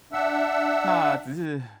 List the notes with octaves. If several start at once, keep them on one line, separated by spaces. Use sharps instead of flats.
D4 E5 F#5 E6